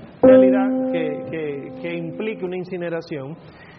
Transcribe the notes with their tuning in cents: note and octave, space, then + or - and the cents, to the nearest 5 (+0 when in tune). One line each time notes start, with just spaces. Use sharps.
C4 -15